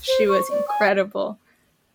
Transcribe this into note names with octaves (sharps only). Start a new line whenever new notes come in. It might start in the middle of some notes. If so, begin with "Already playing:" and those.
C5
C#6
D5
G#5